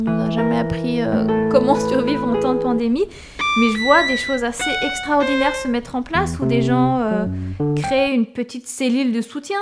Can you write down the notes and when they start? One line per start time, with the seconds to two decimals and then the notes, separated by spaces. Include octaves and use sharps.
0.07 E3
0.38 A#4
1.12 A2
1.28 A4
1.75 B4
2.07 B4
2.34 G#4
3.39 D6
3.77 B6
4.59 F#5
5.20 C5
6.15 E2
6.42 C3
7.11 F#3
7.26 F#2
7.60 D3
7.84 G5